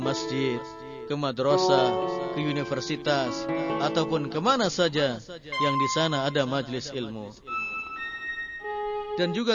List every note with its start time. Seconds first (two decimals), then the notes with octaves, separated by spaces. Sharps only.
0.02 E4 A4
1.50 F#3
1.77 A4
2.02 F3
2.48 G5
3.06 E4
3.26 C#4
3.49 E3
3.70 A3
5.52 C6
7.49 E6
7.98 A#6
8.62 G#4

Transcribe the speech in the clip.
masjid, ke madrasah, ke universitas, ataupun ke mana saja yang di sana ada majlis ilmu. Dan juga